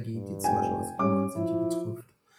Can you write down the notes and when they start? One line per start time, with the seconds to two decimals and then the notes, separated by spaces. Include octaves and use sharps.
0.12 G2
0.44 F1 G5 G#5
0.99 G3 C#4 D6
1.36 F3 E4